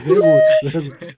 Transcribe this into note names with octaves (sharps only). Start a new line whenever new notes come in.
F#4
G#4
D#5